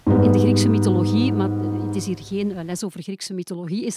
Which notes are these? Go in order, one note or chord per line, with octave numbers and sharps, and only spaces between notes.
G#2 G3 B3